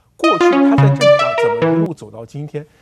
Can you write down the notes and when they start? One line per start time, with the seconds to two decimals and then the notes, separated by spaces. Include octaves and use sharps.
0.24 D#5
0.41 F4
0.53 C#4
0.78 C#3
1.01 D5
1.19 E5
1.38 A#4
1.62 E3